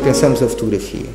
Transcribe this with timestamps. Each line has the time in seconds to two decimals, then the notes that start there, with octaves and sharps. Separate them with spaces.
0.02 C#4
0.12 A#3
0.22 A#4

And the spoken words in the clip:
pensamos a fotografia.